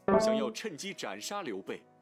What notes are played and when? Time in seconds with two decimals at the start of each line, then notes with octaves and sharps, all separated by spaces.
0.08 G3
0.13 A3